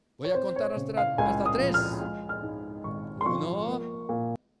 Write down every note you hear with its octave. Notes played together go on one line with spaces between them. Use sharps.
C#5
C4 C5
C#5
C#3
F5
C#2 G#5
D#6
F3
F6
G#3
F6
G#2
G#1 C#6
C6
F3 C#6
A#3
A#2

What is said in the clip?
Voy a contar hasta, hasta tres. Uno,